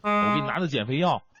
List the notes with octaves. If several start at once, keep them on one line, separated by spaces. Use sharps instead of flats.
G#3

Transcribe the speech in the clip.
我给你拿的减肥药，